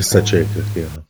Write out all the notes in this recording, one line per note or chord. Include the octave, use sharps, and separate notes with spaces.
G#2